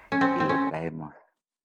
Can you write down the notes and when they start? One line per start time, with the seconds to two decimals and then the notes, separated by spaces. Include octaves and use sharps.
0.12 C#4
0.21 C4
0.40 C4
0.49 C#4